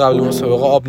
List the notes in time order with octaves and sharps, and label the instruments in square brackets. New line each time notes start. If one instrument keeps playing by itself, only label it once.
[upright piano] C3 F3 G#3 B3